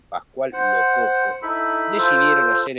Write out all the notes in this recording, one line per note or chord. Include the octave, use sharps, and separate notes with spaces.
C5 F#5
D#4 E4 A4 B5
F4 A4 C5